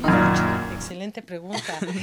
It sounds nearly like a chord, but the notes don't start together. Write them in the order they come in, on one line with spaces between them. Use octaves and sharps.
D#3 F#2 A#2